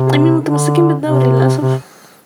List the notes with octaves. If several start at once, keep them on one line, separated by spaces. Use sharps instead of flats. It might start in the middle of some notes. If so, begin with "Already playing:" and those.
Already playing: C3
D3
C3
C3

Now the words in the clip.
Mean متمسكين بالدوري للأسف.